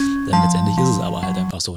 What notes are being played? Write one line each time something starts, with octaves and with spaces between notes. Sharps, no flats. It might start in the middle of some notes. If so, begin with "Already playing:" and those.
Already playing: C#4
F3 A5
F3
F#3